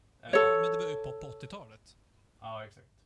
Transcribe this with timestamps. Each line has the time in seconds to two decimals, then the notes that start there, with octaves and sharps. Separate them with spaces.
0.33 A4 C#5